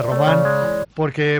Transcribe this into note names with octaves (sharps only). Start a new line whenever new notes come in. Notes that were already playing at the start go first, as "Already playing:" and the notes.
Already playing: D5
A3
C#5
C#3 D5
G#3
E3